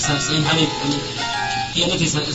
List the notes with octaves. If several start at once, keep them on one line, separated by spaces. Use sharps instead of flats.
F#4 D#5 F5
G#4 A4 B4
F5 F#5 A#5
G4 G#5